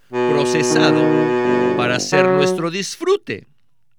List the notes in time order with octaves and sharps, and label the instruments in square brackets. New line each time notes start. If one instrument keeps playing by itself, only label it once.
[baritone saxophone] B2
[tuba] D#3
G1
F#3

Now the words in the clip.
procesado para ser nuestro disfrute.